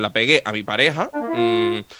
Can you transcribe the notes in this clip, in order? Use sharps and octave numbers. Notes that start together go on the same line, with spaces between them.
D4
A#3
E4
F4